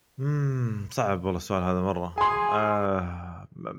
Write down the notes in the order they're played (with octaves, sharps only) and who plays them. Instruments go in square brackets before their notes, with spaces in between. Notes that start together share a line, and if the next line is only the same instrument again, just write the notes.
[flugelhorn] G#4 [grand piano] G#5 C6